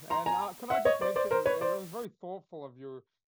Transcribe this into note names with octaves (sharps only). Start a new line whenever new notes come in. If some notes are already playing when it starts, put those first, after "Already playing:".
A#5 C6
G#5 A#5
E5 F#5
C#5 D#5
C5 D5
C5 D5
A#4 C5
B4 C#5
C5 D5